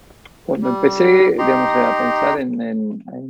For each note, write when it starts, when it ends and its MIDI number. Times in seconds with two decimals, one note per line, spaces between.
0.63 1.28 55
1.39 2.34 63
1.39 2.34 67
1.39 2.34 82
1.39 2.34 84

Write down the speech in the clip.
cuando empecé, digamos, a pensar en,